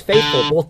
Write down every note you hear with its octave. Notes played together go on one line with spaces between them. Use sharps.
D3